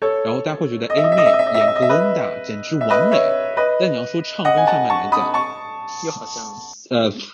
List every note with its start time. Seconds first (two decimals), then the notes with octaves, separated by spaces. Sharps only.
0.02 A4 C#5
0.90 D#5
0.97 E5
1.04 D#5
1.12 E5
1.18 D#5
1.26 E5
1.33 D#5
1.39 E5
1.46 D#5
1.54 E5
1.61 D#5
1.68 E5
1.75 D#5
1.82 E5
1.89 B4 D#5
2.81 E5
2.90 B4 D#5
3.12 C#5 E5
3.57 B4 D#5
4.45 D#5 F#5
4.57 G#5
4.67 F#5 A5
4.90 A5 C#6
5.12 B5 D#6
5.34 A5 C#6